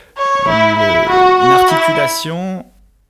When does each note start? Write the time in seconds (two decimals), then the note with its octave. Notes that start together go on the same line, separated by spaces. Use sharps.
0.18 C#5
0.48 E4
0.79 E4
1.10 F#4
1.39 F#4
1.70 E4